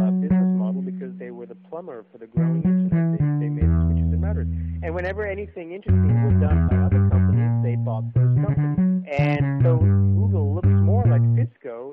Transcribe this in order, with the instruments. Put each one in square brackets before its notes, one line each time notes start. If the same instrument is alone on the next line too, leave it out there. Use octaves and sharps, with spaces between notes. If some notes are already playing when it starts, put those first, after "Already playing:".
Already playing: [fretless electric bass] F#3
F#3
E3
F#3
E3
D3
E2
F#2
A#2
F#2
E2
F#2
G2
F#2
A#2
B2
D3
C#3
D3
F#3
D3
C#3
B2
G2
G2
A#2